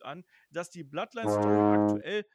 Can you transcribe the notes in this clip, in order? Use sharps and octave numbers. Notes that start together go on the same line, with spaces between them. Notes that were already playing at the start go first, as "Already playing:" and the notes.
G#2